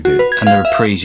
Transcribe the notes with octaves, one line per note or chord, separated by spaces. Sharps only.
F#4
B4
G#6
F5
E5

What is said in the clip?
did. And the reprise